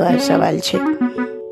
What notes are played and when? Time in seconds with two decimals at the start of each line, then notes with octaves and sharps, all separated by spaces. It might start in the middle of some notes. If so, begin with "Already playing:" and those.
0.09 B3
0.20 C#4
0.74 C#4
0.86 D#4
1.01 B3
1.18 B3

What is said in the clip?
આ સવાલ છે.